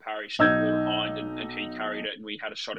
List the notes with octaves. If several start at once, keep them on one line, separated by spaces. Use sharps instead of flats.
B1 D#4 E6 G6 G#6